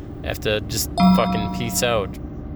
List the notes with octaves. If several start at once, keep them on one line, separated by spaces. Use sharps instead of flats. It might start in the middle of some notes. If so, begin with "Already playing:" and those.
F#3 F5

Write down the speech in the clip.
I have to just fucking peace out.